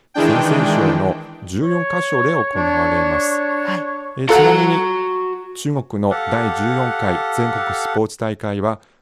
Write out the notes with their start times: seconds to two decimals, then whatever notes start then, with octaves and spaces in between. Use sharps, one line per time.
0.14 D#3 E3 G#3 D4 G5
1.64 C#5
2.55 D4
4.29 F4 F#4 A4 F#5 A#5
6.11 G4 A4 F5 F#5